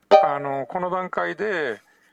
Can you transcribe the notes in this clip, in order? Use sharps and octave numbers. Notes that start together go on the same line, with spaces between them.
D5 D#5 G5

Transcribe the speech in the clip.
あのこの段階で、